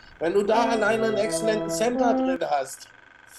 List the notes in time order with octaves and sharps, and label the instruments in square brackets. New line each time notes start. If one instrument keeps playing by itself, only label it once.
[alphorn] C4 [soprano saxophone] E5
[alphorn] C3
E3
C4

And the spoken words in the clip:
Wenn du da alleine einen exzellenten Center drin hast,